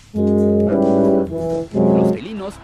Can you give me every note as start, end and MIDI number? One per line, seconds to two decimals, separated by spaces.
0.15 0.66 42
0.15 0.66 56
0.70 1.22 44
0.70 1.22 55
0.70 1.22 61
0.70 1.22 64
0.70 1.22 67
0.70 1.22 71
1.30 1.61 52
1.74 2.10 42
1.74 2.10 48
1.74 2.10 54
1.74 2.10 56